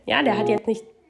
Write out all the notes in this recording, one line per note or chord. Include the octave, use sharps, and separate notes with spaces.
B2 A#3 F4 G#4